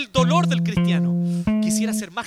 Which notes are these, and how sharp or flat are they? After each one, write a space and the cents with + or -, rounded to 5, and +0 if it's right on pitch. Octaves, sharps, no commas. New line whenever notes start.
E3 +45
F3 -10
A3 -40